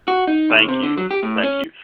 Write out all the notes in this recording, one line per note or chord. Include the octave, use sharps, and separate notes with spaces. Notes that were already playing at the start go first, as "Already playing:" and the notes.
F#4
D#4
D#2
C3
D3
F#3
G4
A2
C#4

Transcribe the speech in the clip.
Thank you. Thank you.